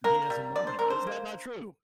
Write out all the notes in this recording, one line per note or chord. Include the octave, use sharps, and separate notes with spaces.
A#3 A#4
G3
D3 D5
C5
D3 A#4
C5
A#3